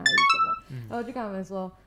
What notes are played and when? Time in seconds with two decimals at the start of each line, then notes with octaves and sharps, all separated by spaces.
0.06 A6
0.18 C#6
0.30 E6